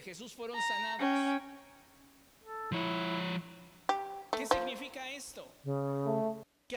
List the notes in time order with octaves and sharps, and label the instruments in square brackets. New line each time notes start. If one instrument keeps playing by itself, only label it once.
[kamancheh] A#5
C#4 G5
[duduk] A4
[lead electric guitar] F3 C#5 [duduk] E4
[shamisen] G4
A3
F3
[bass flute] C#3
[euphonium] A3